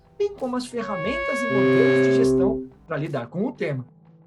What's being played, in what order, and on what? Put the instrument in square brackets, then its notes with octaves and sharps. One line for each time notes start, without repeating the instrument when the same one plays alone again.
[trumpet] C#5
[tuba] C3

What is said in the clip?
bem como as ferramentas e modelos de gestão para lidar com o tema.